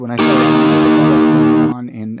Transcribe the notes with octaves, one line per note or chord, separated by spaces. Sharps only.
A#3 D#4 G4